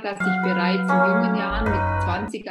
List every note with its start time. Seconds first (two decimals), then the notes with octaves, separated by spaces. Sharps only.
0.20 F#3 F5 F#5
0.43 B4
0.88 A#3 C#4
1.50 G#1
1.66 F#2 D#4 B4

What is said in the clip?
dass ich bereits in jungen Jahren mit 20,